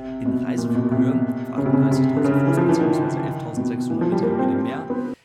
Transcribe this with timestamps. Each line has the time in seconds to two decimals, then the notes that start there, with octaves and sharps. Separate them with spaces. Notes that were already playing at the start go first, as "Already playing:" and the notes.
Already playing: C3
0.26 B2
0.58 A#2
0.69 A#2
0.75 B2
0.91 C3
1.58 C#3
1.66 C3
1.73 C#3
1.91 C3
2.17 D3
2.24 C#3
2.47 E3
2.57 F3
2.69 E3
2.79 D#3
2.90 D#3
3.57 B2
3.90 E3
4.01 F3
4.12 G3
4.23 A#3
4.39 C4
4.90 B3